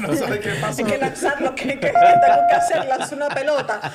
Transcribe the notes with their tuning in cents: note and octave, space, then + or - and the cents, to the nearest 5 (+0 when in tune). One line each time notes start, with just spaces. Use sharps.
F5 -5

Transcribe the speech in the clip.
no sabes qué pasó. Hay que lanzar lo que, que- que tengo que hacer, lanzar una pelota.